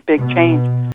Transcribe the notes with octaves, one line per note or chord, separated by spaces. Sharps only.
B2